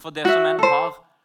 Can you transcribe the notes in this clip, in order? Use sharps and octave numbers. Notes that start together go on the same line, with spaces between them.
F#4 E5
A4 C5